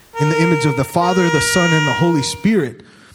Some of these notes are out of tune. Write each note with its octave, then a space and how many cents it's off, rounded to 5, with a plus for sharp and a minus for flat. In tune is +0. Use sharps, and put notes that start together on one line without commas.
A#4 -15
A#4 +25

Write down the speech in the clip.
in the image of the Father, the Son, and the Holy Spirit.